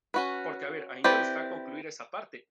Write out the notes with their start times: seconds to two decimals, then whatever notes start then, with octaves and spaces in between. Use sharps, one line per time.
0.14 C#4 F#4 B4
1.04 C4 E4 G4 B4 D5